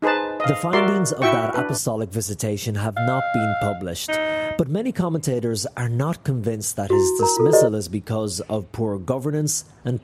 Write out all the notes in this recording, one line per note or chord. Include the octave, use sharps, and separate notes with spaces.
D#4 G#4 B4 C5 A5
D#5 F5
F#4 A#4 D5 E5 C6
E4 F#4 E5 G5 C#6
D4 B4
F5
D#4
E4 F#4
A#4 A#5
F4 A4
G4 B4 D5 D#5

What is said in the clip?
The findings of that apostolic visitation have not been published, but many commentators are not convinced that his dismissal is because of poor governance and